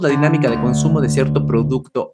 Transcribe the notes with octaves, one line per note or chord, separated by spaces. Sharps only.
D3
D2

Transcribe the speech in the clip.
la dinámica de consumo de cierto producto